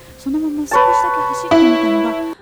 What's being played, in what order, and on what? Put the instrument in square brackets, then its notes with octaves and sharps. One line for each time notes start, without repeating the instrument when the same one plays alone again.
[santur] B4 C#5 A5
[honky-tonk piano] E4